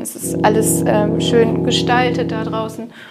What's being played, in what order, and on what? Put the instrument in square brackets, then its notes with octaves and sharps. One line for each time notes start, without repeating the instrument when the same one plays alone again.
[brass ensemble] F#2 B2 E3